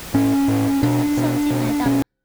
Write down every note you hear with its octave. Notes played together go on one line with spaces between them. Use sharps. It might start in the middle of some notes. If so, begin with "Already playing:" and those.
A2 C#4
A2
B2 D4
B2
B2
B2 C#4